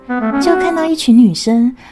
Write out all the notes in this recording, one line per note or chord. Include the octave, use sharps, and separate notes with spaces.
B3
A3
C#4
F#4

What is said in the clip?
就看到一群女生